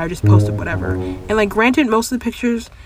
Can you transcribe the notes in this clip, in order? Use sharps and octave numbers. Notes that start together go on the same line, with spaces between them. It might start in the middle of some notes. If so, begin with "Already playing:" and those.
G#2
F#2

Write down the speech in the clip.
I just posted whatever. And like, granted, most of the pictures